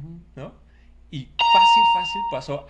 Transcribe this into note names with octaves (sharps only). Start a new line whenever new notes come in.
A#5